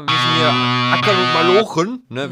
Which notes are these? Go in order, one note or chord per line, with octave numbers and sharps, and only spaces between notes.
B2
B2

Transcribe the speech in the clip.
Wir müssen hier ackern und malochen, ne?